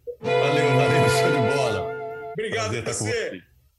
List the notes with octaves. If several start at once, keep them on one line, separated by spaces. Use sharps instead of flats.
C3 A4 B4 F5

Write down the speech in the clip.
Valeu, valeu, show de bola. Obrigado a você.